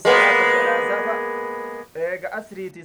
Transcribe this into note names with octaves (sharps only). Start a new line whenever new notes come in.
G#3 A#3 B3